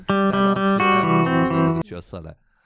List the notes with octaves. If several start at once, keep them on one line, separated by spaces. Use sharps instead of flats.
G3
G3
G3
G3 F#4
E3
C4
E3